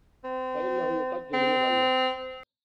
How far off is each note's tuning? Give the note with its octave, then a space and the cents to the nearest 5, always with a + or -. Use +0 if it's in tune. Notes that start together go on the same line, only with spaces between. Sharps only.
C4 -30
C4 -25